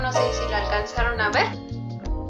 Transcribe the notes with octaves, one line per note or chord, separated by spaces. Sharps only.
A4 C5 D5 D#5 F#5 A#5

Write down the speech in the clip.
No sé si la alcanzaron a ver.